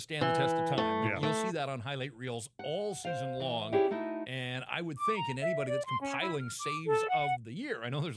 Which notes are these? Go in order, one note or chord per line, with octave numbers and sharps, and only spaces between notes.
E3
A3
A3
F#5
C5 F5
E3
C#4 D4 E4 G4 G#4 C#5
A3 D#4 E4 F#4
D6
A#5
E5
D5
C6
C#4
E4
F6
D6
A4
F#5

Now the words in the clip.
stand the test of time. Yeah. You'll see that on highlight reels all season long. And I would think in anybody that's compiling saves of the year, I know there's